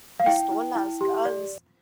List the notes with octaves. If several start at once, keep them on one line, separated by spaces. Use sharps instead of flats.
F5
E4 G5
E4
E4
G4
D5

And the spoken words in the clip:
pistolas, guns.